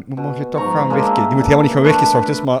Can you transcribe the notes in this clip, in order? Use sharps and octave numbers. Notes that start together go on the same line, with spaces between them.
B2
G#2 A#5 C#6
G#3 A#3 D4 F4
E5
E3 D4
A3 D4 B4